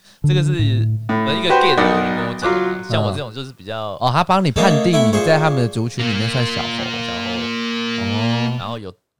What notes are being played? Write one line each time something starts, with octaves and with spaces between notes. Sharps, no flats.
D3
A2
A2
F#4 G4 B4 C5 G5
B1 D#4 A#4 D5 F#5
F#3 F4 D6 F#6
A3 A#3 C#4 D#4 G#4 A4
A3 E4 E5 F#5 G#5
A#2 G#4 C5 G#5 C#6
A#3 F4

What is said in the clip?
这个是。反正一个 gay 的有人跟我讲了嘛，像我这种就是比较哦，他帮你判定你在他们的族群里面算小猴，小猴。哦，然后有，